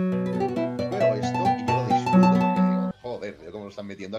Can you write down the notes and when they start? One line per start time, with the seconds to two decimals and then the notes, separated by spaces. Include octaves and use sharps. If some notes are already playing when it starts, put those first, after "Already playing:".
Already playing: F#3
0.12 B2
0.26 B4
0.33 B3 A4
0.40 G4
0.48 F#4
0.56 B2 E4
0.79 B2 D5
0.92 F#5
1.00 B2 E5
1.23 B3 F#5
1.34 A5
1.45 B3 G5
1.68 B2 A5
1.90 B2 G5
2.06 A5
2.13 F#3
2.23 A5
2.35 B3
2.41 A5
2.56 F#3